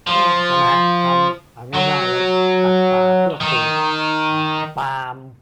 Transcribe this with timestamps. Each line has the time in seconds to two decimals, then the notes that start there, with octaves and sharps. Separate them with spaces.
0.07 F3
1.74 F#3
3.40 D#3